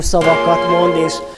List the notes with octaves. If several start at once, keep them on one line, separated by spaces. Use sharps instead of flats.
G#3 A#3 F4 C#5 C6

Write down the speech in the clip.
szavakat mond, és